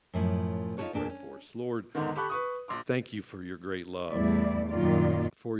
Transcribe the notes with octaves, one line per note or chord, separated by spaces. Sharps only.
F#2 A2 F3
D#4 F4 F#4 G#4 A4 C#5
E2 A#2 D4 A4
C#4
E2 G#2 D3 D#3
G4 A4 B5 C#6 F#6
B4 C#6 D#6
A#1 C6 D6
E2 A2 G3 A3 E4 D5
F#2 A#2 D#3 F#3 F4 D5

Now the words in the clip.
Let me pray for us. Lord, Thank you for your great love, for